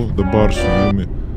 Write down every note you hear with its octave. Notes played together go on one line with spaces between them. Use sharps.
G3 C#4
A#3 B3 D4 F4 G4 D5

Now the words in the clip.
dabar su jumi,